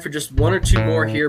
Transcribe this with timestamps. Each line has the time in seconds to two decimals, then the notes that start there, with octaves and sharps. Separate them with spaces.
0.38 A2
0.63 A#2
0.70 G#2
0.76 A2